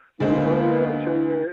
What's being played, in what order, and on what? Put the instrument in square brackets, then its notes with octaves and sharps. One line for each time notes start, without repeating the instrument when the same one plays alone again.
[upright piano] D2 G#3 C5 [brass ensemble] A#3 B3 F4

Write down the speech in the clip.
לדברי אנשי